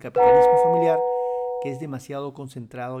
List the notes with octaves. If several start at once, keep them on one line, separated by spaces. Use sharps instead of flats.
B4 F#5 A#5